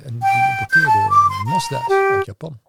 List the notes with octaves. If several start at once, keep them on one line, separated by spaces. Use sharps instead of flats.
G5
G6
A5
D6
C6
A#5
G4